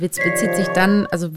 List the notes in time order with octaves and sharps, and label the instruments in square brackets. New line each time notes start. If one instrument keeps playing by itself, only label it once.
[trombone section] C3 D#3 F3 [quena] C#5 [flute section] D5 C#6 [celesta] B6 C7